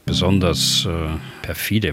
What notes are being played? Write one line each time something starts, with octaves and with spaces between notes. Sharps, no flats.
C3 E3 G3 C4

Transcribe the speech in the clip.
besonders äh, perfide